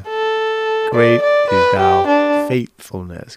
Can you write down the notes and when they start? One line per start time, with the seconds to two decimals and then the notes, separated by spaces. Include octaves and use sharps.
0.09 A4
0.94 D5
1.22 D5
1.50 B4
1.79 G4
2.07 D4